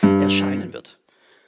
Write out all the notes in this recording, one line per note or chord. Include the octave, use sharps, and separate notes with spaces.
G2